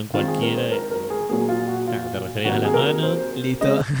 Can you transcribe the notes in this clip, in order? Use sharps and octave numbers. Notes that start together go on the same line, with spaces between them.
D#3 G#3 C4 F4
G#4
A#4
C5
A#4
A#4
G#4
A#2 F#3 A#3 G#4
F4
F#4
F4
C3 D#3 F#3 A#3 F#4
G#4
A#4
C5
C#3 G#3 C4 D#5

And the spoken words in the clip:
en cualquiera. eh, nada, te referías a las manos Listo.